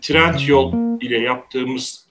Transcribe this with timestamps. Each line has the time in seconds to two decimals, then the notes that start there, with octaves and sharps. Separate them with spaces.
0.13 F2
0.33 C#3
0.53 F2
0.73 A#3